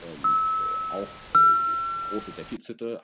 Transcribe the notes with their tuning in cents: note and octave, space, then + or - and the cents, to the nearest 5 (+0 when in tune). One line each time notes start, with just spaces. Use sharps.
E6 -25
E6 +40